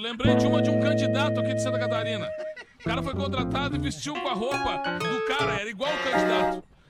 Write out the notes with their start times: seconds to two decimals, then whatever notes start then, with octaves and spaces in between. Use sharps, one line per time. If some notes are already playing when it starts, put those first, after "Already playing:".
0.24 A2 B3 D#5
2.86 F#1 E3
3.13 F#2 G3
3.37 A#1 A2 F3 C4
3.71 D#2 C#3 D4
4.15 F4 F#4
4.51 C#4 G#5
4.84 F3 D4 F#6
5.00 A4 D#6 G#6
5.39 A#1 C#3 E5 D6
5.85 F#2 F3
6.13 F#3 D#4 G4 D#5 F5 G#5 A#5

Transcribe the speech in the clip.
Lembrei de uma de um candidato aqui de Santa Catarina. O cara foi contratado e vestiu com a roupa do cara, era igual o candidato.